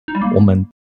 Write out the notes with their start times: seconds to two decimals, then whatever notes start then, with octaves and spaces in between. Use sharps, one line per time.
0.08 D#4
0.15 G3
0.22 A#3